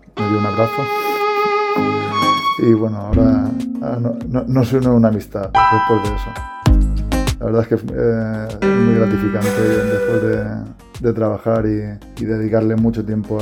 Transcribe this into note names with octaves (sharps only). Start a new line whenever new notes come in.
G#4
C#6
A#3 C4
G5 B5 E6
G3
B4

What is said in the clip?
me dio un abrazo y bueno, ahora, no, no, no una amistad después de eso. La verdad es que eh, es muy gratificante después de, trabajar y, dedicarle mucho tiempo